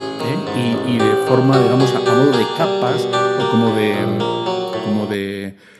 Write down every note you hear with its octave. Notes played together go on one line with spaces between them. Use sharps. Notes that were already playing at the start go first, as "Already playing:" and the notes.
Already playing: A1 G#4
D#3
G#2
A1
A1 G4
D#3
G3 F#4
B2 G#4
D4 G4
A#3 G#4
G3
B2
D4 G4
A#3
A2
A#1
A#3
F#3
A2